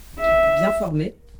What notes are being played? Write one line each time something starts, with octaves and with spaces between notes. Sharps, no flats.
E5